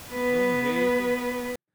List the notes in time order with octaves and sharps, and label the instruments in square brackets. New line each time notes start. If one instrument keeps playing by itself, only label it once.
[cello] B3 B4